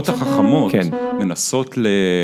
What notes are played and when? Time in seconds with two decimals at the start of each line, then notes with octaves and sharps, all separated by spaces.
0.10 B3
0.26 C#4
0.92 B3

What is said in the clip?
שהסדרות החכמות כן. מנסות ל...